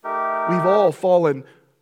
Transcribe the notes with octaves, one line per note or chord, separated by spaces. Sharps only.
A3 D#4 G4 A#4